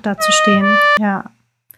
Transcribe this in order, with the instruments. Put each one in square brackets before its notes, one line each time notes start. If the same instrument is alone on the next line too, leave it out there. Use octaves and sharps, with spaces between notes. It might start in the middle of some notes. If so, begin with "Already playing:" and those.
[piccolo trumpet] D#5
D5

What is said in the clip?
dazu stehen. Ja.